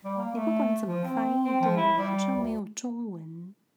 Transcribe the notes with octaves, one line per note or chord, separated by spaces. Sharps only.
G3
A#3
A3
F3
C4
C4
F3
E4
G3
D2